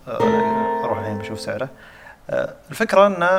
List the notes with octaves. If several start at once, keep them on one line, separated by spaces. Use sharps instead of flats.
A3 C4 A#4